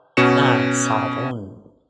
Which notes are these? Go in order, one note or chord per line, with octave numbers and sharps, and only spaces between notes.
B2 C#4 F#4 B4 C#7 E7